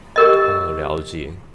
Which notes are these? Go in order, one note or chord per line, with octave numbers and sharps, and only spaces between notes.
G4 A#4 D#5